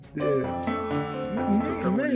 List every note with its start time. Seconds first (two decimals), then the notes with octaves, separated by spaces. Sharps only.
0.20 C4 D5
0.44 F2
0.67 A3
0.91 D3
1.14 C4
1.37 F2
1.60 A3